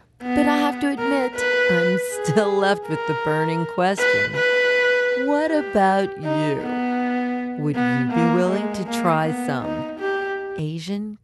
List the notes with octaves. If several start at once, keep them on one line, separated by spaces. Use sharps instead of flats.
B3
A#4
B4
G#4
A#4
B4
B4
G4
D#4
B3
B3
A#3
G#3
A#3
B3
D#4
G4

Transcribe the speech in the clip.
But I have to admit, I'm still left with the burning question what about you? Would you be willing to try some Asian